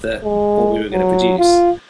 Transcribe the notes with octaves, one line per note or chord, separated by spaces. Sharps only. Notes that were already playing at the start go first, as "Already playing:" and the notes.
G#3
F#3
F4